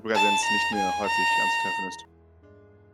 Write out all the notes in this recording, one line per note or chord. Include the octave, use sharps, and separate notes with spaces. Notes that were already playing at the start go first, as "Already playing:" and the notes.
A5
A#5
G#5
A#5